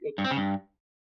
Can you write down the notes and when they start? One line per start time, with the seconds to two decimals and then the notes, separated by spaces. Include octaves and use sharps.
0.18 G2
0.24 C4
0.31 C#3
0.37 G2